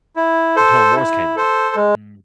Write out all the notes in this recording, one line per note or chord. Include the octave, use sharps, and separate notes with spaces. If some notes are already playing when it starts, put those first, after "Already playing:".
E4
A4 C5
E4
A4 C5
G#3